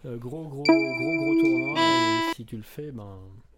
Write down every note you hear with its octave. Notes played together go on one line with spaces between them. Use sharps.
E4 D7
E4